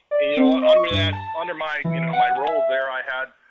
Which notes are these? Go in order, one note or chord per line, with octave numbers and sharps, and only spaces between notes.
D5
C4
D#5
C#6
G2
A5
E3
F#5
G#5
E5